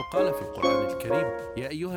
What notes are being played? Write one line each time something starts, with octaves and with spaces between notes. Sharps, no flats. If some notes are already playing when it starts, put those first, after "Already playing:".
Already playing: C6
D#4 G#4 C#5
C#4 F4 C5 C#6
F4 A#4 C#5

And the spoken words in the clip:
قال في القرآن الكريم يا أيها